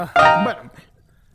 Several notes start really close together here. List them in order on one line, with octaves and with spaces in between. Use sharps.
F5 D#5 G5 A#5